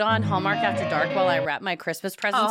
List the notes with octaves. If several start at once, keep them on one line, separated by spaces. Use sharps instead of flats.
G#2
D#3
D#4
A#3 F5
G#2
C#5
D#3 D#5
D#4 C5
C4 C#5
C3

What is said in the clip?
on Hallmark After Dark while I wrap my Christmas presents.